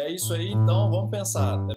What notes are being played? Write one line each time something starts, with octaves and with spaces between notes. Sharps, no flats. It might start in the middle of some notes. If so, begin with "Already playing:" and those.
A2
A2
G2